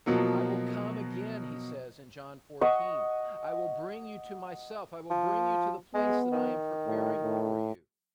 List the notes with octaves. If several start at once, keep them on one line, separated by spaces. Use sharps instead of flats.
B2 F3 F#3 A#3
D#5 F#5 C#6
F3
G#3 B3
D#3
A2
A2